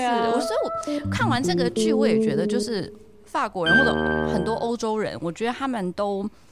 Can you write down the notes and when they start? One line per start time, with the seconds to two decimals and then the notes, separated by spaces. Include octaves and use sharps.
0.14 A4
0.38 E5
0.87 D4
1.05 G2
1.21 A#2
1.44 F3
1.77 A3
2.31 G#3
3.66 D#2 G6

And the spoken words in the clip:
啊、我所以我看完这个剧，我也觉得，就是法国人或者很多欧洲人，我觉得他们都